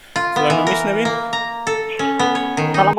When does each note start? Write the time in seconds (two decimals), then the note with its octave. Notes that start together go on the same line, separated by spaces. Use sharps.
0.16 F4
0.36 B3
0.50 E3
0.67 A#4
1.05 A#3
1.33 A#5
1.67 A4
1.99 C#4
2.19 B3
2.35 C#5
2.57 D#3
2.74 D#4